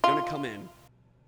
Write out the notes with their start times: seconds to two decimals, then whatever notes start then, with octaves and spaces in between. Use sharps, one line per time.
0.04 F4